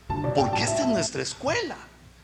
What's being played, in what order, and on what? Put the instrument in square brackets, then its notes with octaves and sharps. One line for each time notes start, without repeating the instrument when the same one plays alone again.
[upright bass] D3 [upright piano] A5
[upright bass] B2 [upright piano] D5
[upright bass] A2 [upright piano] G5
[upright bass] A2 [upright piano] A5
[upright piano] E5
E5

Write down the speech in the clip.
Porque esta es nuestra escuela.